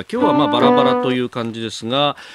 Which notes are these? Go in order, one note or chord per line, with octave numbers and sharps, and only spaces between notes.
D4
B3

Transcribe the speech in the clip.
今日はまあバラバラという感じですが、